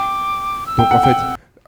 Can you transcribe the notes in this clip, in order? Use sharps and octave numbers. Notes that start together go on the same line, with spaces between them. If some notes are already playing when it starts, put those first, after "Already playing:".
Already playing: G5 D6
E6
G5
F#5
G5